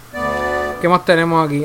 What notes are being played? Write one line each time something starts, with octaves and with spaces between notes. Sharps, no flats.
D2 B3 D5